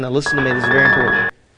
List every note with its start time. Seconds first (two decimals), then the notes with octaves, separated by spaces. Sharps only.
0.26 G#6
0.38 G#6
0.51 A6
0.64 G#6
0.71 A6
0.78 G#6
0.85 A6
0.93 G#6
1.00 A6
1.08 G#6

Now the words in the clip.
Now, listen to me, this is very important.